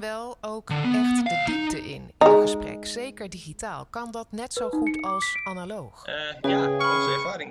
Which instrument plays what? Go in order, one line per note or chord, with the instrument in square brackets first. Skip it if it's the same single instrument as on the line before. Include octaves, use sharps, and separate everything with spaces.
[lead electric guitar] D3
B3
B1 F5
D#4
[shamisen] G#3 D#4
[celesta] B4
D#4
C#7
D6
B6
D7
[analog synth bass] C#3 [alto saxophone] G#4 [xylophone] B4 E5 G5
[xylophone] B5 F6 [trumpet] C#6